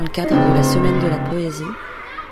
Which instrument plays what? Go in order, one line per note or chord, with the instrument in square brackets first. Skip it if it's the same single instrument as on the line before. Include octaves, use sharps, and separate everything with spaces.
[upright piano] D#4
[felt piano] F1 F2 C#3 [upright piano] C4 D4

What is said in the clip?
le cadre de la Semaine de la Poésie,